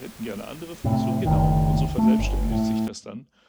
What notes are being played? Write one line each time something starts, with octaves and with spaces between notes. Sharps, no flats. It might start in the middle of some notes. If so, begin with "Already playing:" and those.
A2 C3
F#1 D2 D#3
A3
G1
A2